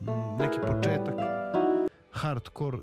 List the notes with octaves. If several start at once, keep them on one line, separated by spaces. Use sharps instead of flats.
A3
E4 G#4 A#4 B4
A2
G3 B3
D5 E5 F5
D#4 E4 F#4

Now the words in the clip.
neki početak hardcore